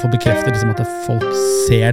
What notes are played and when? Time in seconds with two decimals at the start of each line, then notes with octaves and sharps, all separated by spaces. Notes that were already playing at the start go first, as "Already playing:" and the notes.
Already playing: F4
0.26 D#4 G4
0.74 F4
1.21 C4 G4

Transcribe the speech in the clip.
få bekreftet liksom at folk ser